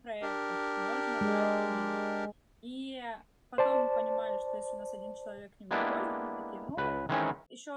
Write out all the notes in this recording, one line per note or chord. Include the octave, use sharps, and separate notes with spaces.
D4 G4 A#4
G#3
C5 D5 A5
G#3 A#3 B3 D4 E4 G4
C#2 B4
D#3 E3 G#3 C4 C#4 D#4